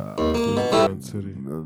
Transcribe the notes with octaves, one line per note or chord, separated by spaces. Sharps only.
D#2
A#3
B2
G3 A3 E4